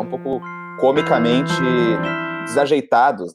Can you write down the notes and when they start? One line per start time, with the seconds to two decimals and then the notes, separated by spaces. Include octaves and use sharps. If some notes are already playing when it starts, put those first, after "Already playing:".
Already playing: F3
0.42 C6 F6 C7
0.96 E3 B5 E6 G6 C7 F7
1.14 E3
1.32 E3
1.50 F3 A5 C6 E6 G6 C7
1.77 G3
1.87 C4
1.96 D4
2.03 E4 F6 B6 E7 G7